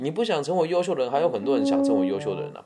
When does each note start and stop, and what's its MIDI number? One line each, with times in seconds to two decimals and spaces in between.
1.12 1.31 47
1.42 2.08 61
2.14 2.47 50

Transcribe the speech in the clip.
你不想成为优秀的人，还有很多人想成为优秀的人呢。